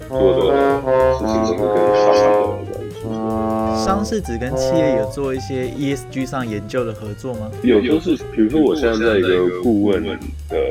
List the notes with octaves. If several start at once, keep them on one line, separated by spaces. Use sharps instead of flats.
C3
C#3
C3
A2
G#2
A2
C3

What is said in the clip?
做的事情都是跟商比较有关系的。商是指跟企业有做一些 ESG 上研究的合作吗？有时候是，比如说我现在在一个顾问的